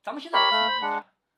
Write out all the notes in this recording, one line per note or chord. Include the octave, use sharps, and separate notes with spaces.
G4 A#4 C#5 B5
A3 F5
C5
G#3 D4 F#5